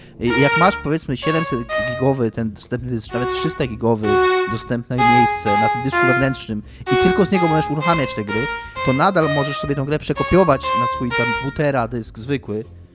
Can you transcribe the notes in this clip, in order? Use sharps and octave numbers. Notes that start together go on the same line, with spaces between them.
A#4
C#5
D#5
F#4
F#4
G#4
G#4
F4
F#4
G#4
C5
A#4
C5
D#5
C#5
C5
A#4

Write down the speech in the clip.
jak masz powiedzmy 700 gigowy ten dostępny dysk, nawet 300 gigowy dostępne miejsce na tym dysku wewnętrznym i tylko z niego możesz uruchamiać te gry, to nadal możesz sobie tą grę przekopiować na swój tam 2 tera dysk zwykły,